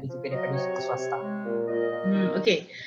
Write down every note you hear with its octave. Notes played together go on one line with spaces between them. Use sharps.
F3
F#3 D#5
C3 C#5
C3
C3
G#3
A#2
A#2 D#5
A#2
D#3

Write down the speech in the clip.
ada juga daripada universiti swasta. Hmm, okay.